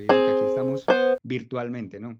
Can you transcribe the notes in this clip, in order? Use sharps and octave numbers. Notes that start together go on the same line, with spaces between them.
C4 G#4
B3 C5